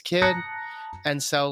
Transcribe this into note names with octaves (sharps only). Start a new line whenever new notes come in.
A5 A#5 D#6 F#6 A#6 C#7